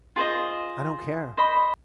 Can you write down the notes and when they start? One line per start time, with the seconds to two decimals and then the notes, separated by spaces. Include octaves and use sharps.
0.16 F4 G#4 C5 D#5
1.37 C5 D#5 B5